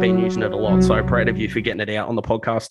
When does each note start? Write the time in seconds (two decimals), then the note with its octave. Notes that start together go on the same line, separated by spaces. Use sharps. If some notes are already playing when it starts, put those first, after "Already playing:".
Already playing: F#3
0.65 C2 C3 F#3